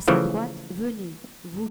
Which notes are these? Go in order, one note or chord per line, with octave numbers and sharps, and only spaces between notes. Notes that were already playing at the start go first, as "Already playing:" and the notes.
C#3 E3 F3 A3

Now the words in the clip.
sa droite, Venez, vous